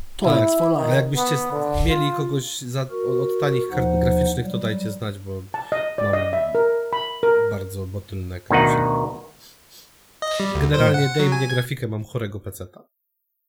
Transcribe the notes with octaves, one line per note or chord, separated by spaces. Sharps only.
E4
D#3
B3
D3
F4
F#4 A#4
D#2 F3 D#4 C5 F#5
F#3 G3
A5
D#5
D5
D#5
E5
A#4
B5
A#4
D2 B2 D#3 D#4 F#5
D#5
G3
D2
C5
F#5
F#3
G#5
G#6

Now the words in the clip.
Talent Tak. for A life. jakbyście z- mieli kogoś za, od, od tanich kart graficznych, to dajcie znać, bo mam bardzo bottlenecka u siebie. Generalnie no. dej mnie grafikę, mam chorego peceta.